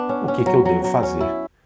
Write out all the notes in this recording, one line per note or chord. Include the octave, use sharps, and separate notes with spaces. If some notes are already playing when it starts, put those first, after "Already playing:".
Already playing: B3 D4
C#4
C#4
F#3
F#3
F#3
C#4
E4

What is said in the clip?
o que, que eu devo fazer